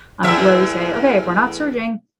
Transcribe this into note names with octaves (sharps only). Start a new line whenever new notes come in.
E2 A2 E5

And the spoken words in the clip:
um, where we say okay if we're not surging